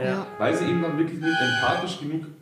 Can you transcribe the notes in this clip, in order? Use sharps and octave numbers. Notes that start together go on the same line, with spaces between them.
G#4
G5 G#5 F#6 G6